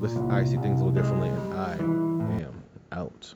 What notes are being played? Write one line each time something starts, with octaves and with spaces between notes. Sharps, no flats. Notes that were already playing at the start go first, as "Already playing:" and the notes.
Already playing: A#2
C2
C2
G#3
G3
E3
A2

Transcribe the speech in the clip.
This is I See Things a Little Differently, and I am out.